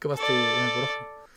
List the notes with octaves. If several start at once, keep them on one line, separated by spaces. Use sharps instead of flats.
A4 D5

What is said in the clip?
kõvasti nagu rohkem.